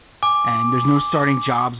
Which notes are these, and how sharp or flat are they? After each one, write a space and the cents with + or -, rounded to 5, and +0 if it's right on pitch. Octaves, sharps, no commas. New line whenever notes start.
G#5 +0 D6 +0